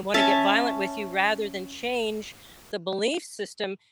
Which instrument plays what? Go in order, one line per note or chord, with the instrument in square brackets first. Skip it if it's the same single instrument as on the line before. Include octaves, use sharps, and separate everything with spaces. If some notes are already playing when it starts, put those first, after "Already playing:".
[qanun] C#4 E5 A5